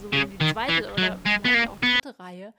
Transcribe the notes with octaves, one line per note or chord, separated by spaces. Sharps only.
C#3
D#3
E3
F#3
G#3
B3
A#3
B3